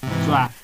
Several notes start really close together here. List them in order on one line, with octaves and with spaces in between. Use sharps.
C3 G#2 E3